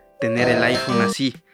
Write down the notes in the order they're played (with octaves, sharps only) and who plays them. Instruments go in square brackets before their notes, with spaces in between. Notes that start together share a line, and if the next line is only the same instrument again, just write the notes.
[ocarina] C#5
[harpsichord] A1 E2 C3 [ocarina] D#5
[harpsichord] C3 C4 C5
[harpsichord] A#2 G3 [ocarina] D6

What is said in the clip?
tener el iPhone así,